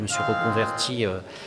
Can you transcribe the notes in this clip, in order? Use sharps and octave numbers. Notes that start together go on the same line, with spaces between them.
G#3 C4 F4 F5